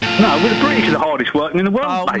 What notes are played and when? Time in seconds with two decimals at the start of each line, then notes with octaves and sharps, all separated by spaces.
0.03 A2 F4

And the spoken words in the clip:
No, well, the British are the hardest working in the world, Oh, mate.